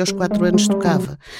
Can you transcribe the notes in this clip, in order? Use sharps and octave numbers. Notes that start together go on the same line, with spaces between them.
G3
G#3
G#3
G3
F#3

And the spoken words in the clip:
aos 4 anos tocava.